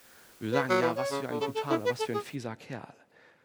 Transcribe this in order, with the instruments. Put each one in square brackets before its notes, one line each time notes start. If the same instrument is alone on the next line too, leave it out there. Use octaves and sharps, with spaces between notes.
[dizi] B4
[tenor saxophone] F#3
[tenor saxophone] E3 [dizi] B4
[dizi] C#5
[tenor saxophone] C#3
D3
[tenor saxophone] C#3 [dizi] A4
[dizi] A4
[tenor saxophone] D3 [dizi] E4
[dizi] B4
A4
G#4